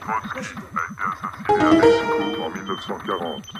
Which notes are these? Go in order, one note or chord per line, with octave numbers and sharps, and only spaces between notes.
G#4
D#4
E4
A#4